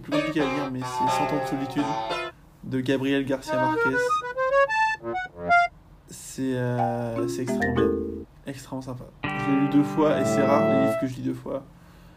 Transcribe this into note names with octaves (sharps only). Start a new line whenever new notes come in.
D#4 C#5 D5
F#2 F#3 C4
B2
C3 F#3
A2 A3
F4 B4 E5
D#4
A#4
B4
D#6
B4
C5
C#5
A5
A#2
F#5
F2
F5
F5 G5 G#5
C#4 F4
G#3 B3 G4 E5
E2 A#4 A6 A#6
A3 C#4 E4 G4 A4 A#4
D3 G3 G4
A2 E5